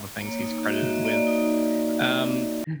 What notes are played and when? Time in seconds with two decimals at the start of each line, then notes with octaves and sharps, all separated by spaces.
0.21 A#3 C#5
0.42 D#4
0.63 F#4 D#5
0.73 E5
0.82 A#3 D#5
0.96 D#5
1.05 A#3 D5
1.27 D#4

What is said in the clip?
the things he's credited mm-hmm. with. Um,